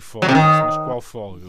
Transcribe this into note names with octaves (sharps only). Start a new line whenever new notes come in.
F#3
C3
D#3